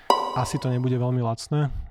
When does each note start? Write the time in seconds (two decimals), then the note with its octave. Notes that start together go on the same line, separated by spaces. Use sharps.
0.10 B5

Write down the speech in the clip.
asi to nebude veľmi lacné,